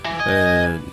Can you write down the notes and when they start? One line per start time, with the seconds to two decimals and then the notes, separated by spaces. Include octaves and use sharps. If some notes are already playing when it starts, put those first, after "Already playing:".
0.05 E3
0.20 D#5 G#5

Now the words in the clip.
呃，